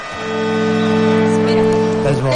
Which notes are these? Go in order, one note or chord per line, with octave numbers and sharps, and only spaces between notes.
A2 F3 A3 D4 A4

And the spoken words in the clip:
Espera. Temps mort.